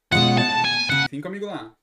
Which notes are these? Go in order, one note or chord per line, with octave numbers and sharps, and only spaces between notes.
B2 G#3 C#4 F4 F#5
A5
G#5
C#3 F#5